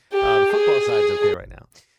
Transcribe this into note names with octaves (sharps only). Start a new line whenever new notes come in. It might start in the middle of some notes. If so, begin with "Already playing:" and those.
G4
G#4
G#4